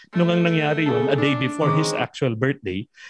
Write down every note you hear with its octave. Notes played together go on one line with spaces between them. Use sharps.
A3
C#3 A4
D4
D#3 G#3 C4 C#4 D6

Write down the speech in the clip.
nung ang nangyari yon, a day before his actual birthday,